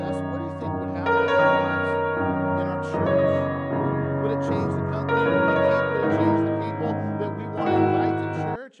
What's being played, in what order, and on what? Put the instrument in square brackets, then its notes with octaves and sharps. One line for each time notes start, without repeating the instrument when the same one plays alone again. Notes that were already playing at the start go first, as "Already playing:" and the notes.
Already playing: [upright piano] F#2 D#3 C#5
F#2 D#3
A#4
B4
C#5
F#2 D#3 D#5
F#2 D#3
F#2 C#3 E3 D#5
C#5
D#5
F#2 C#3 E3
F#2 C#3 E3
A#4
B4
F#2 C#3 E3 C#5
D#5
C#5
B4
G#2 D#4
D#3 E4
D#4
G#2 D#3
G#2 D#3 E4
F#4
E4
D#3